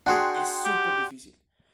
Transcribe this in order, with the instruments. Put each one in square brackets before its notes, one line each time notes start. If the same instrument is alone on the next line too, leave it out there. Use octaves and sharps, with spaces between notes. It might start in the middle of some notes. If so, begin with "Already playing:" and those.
[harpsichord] D4 F#4 G#4 [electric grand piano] F#5 G5 C6
[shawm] G4